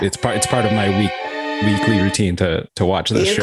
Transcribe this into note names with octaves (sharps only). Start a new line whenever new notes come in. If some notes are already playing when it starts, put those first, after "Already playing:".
F#4 C5 G5
D4 A4 D#5 A5